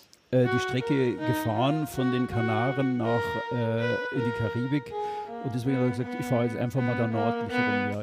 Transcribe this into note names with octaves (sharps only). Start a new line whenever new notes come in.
F#4
A#4
D#4
F4
F#4
F#4
A#4
B4
A#4
G#4
A#3
B3
B3
B3
A#3
B3